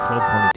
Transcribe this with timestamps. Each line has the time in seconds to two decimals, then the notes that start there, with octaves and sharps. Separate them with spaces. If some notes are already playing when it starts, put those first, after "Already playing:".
Already playing: G3 B3 D4
0.20 A5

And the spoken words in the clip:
geloof gewoon niet